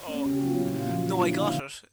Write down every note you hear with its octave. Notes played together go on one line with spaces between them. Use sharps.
A#3 C#4
C#3 G4
F#4
F#3 B3 F4
F4
A#2 E4
F3 A#3
F#3 F4
E4
A#3 D4 F4
D3 E4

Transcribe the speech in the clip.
Oh, no, I got it.